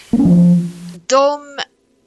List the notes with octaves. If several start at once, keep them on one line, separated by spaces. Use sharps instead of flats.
A#3
C#4
F3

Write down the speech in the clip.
De